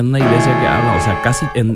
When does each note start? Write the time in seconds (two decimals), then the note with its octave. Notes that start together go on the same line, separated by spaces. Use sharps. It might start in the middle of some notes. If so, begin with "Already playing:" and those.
0.20 G#1 D2 E4 G#4 A4 C#5 D5 G5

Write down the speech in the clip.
en una iglesia que hablan, o sea, casi en,